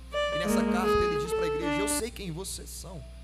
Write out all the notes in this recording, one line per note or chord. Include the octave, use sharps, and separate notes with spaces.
D5
G#3 A#3
G#4
A4
D4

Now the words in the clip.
E nessa carta ele diz para a igreja: Eu sei quem vocês são,